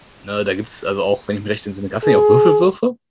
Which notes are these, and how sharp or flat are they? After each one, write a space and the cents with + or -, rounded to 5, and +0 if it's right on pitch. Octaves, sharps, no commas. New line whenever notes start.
G#4 +25